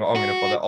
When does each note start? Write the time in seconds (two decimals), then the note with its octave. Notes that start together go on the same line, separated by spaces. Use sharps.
0.16 F#4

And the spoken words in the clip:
og angre på at jeg